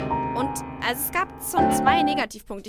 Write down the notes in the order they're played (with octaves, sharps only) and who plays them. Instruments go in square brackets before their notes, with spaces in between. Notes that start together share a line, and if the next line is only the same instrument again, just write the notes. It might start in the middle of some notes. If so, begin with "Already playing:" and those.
Already playing: [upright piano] D2 C3 D#3 G#3
[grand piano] A#5
G#5
[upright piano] D3 F#3 A3 C4 [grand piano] G5
[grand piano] G5